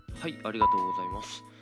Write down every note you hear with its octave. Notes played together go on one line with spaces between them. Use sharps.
B5